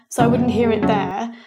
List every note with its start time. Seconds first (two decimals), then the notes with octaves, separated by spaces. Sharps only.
0.20 F#2 B2 D3
0.41 B3
0.62 G#3
0.82 C#3 F#3 A3